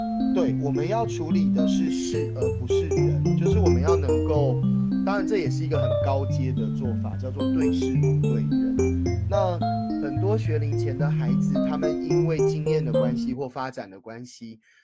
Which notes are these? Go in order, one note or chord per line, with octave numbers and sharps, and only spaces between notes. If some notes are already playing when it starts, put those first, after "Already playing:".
Already playing: A3 F5
C4
C3
F4
A2
G3
C4 D#5
F4
A2 A4
F2 A4
F2 G4
G4
D3 F4
F3 F4
G4
F2
F4
F2
G4
D#4 A#4
C3
G3
C4
D#4
C3
G2 D5
D#5
D5
G2
D3
A3
G2
G2
C4 C5
A4
F2
G4
D3
G4
A3 A4
C4
F2 G4
A2 F4
A2 D#5
A3 F5
D#4
A2
A2
F4
D#3
G3
C4 D#5
F4 D#5
D#3 F4
D#3 G4
D#3 A#4
A#3 C5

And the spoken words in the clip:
对，我们要处理的是事，而不是人，就是我们要能够，当然这也是一个很高阶的做法，叫做对事不对人。那很多学龄前的孩子，他们因为经验的关系或发展的关系。